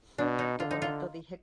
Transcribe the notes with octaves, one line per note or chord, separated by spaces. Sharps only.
B2 D4
D#4
D3 F4
D#4
F4